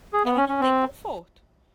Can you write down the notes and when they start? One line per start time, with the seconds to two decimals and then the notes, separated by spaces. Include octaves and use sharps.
0.13 G#4
0.25 B3
0.37 C#4
0.49 C#4
0.61 C4